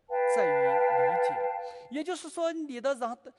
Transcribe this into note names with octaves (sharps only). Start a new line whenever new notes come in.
B4 F5 G5 A5